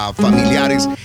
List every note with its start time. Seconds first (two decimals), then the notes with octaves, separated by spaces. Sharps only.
0.19 G#3
0.26 F#4
0.33 C#4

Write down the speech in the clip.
familiares